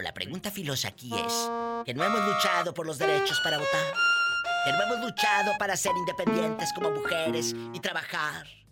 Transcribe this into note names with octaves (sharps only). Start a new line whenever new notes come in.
A#3
D#5 F5 C#6 D6 E6
G4
F#6
C#5
F6
F5
G#5
B5
A3
G#5
G#4
F6
A#2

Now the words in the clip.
la pregunta filosa aquí es, que no hemos luchado por los derechos para votar, que no hemos luchado para ser independientes como mujeres y trabajar,